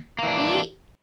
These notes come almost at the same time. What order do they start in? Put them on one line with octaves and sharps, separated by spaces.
A#3 E3 D4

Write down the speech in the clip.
y